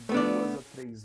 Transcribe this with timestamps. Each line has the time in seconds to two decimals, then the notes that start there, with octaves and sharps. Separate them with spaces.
0.09 A3
0.12 B3
0.14 D4
0.17 D5